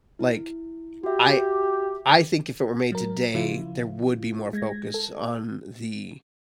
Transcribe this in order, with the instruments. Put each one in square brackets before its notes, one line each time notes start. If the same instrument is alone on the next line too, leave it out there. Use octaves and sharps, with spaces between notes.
[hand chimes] E4
[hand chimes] F#4 E5 [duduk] G4
[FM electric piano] F#3 A#4
C#3 F3 E4 F4
G#3 G#6 A#6
A4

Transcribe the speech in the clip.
Like I I think if it were made today, there would be more focus on the